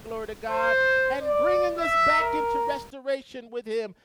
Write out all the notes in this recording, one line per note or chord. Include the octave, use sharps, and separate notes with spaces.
C5
D5
E5
A#4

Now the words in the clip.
Glory to God. And bringing us back into restoration with Him.